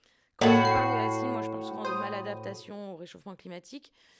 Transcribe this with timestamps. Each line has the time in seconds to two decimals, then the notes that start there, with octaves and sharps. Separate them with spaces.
0.41 A2 A#3 F#4 A4
0.65 C7
1.85 C5 D#6